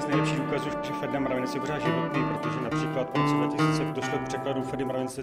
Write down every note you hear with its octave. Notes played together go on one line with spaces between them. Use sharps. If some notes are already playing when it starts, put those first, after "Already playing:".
Already playing: F#3 A3 D4
D#3
E3
D#3
D#3
A#2 D#3 F#3 B3 E4 G4
D3
D#3
C3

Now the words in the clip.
z nejlepších důkazů, že Ferdy Mravenec je pořád životný, protože například po roce 2000 došlo k překladu Ferdy Mravence